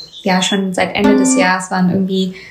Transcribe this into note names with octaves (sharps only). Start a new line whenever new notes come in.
C4 D4 D6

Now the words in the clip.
ja, schon seit Ende des Jahres waren irgendwie,